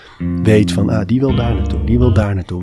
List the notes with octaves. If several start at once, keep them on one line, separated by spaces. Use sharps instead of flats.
F2
C#2 G2 D3 A#3
F#2 G#3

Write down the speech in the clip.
weet van, ah, die wil daar naartoe, die wil daar naartoe.